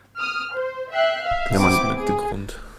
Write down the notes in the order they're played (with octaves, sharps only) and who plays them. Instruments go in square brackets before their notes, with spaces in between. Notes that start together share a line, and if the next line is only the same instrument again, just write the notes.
[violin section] D#6 F6
C5
E5 G5 F#6 C7
E5 F5
B3 C4 E4 D6
G#4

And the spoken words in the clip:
Das Ja, man- ist mit dem Grund.